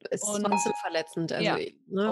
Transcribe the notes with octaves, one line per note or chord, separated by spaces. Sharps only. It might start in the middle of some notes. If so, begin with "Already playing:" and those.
G#5 A#5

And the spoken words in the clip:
Ja, ist und, trotzdem verletzend. Also, ja. Ne?